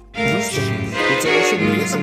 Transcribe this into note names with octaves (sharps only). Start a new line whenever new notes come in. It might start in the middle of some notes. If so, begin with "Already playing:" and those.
G3 A3 A#4 F5
F#2 A2 C#3 G4
D#4 F4 G#4 B4 C5
D4 F#4 G#4 A#4 C#5
G#2 F#3 G#3 A#3 F4